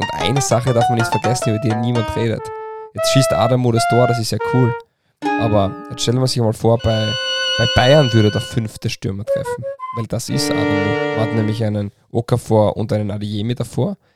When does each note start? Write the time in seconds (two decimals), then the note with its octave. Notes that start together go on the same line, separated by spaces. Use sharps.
0.02 A#5
0.20 G#4
0.36 G4
0.51 C#5
0.67 D5
0.81 F#5
0.99 F3
1.12 A5
1.24 F#3
1.42 E5
1.70 B2
1.95 D#4
2.39 A4
2.98 E5
3.77 F5
4.40 A#4
5.22 D4 G#4
6.82 C5 F#6
9.26 C#5
9.43 B4
9.61 C#5
9.79 C6
10.31 D3 D4 A#4